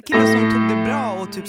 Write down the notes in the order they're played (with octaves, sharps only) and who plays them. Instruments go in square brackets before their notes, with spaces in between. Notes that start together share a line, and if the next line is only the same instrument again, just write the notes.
[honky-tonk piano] A2 A4 A#6